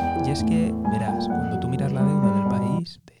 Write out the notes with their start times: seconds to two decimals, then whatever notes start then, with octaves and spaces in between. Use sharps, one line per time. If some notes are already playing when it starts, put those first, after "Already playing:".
Already playing: E2 G#3 G5
0.16 E3
0.38 A2
0.61 A3
0.84 G3 G#5
1.08 A#2 G5
1.30 F2 F#5
1.54 F#3
1.76 G2
1.99 G3
2.22 G3
2.45 B2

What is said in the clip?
y es que, verás, cuando tú miras la deuda del país,